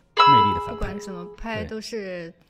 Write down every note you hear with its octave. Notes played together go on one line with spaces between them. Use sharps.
G#4 B5 E6